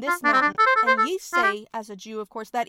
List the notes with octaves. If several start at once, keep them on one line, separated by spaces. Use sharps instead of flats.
F4
D4
C4
D4
A4
C5
A4
C5
A4
F4
G4